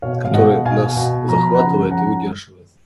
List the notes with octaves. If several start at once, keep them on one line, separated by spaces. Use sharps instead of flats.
B2 C#5 F5
F5
B2 D#5 F#5
B2 F5 G#5
B2
F3 A#5
B5
F#5 A#5
C#3
F3 F#5 A#5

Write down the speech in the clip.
который да. нас захватывает и удерживает.